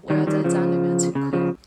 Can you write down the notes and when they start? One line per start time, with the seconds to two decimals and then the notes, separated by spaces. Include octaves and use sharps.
0.10 D#3 G3
0.27 D#3 G3
0.44 C#3 F3
1.15 C#3
1.33 C#3 F3